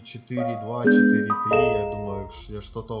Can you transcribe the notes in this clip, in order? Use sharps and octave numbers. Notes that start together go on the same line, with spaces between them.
C#5 D#5 F5
G#3 B3 D4 G#4 G6
B5 D#6
G#4 A4 D#5 F5 A#5 E7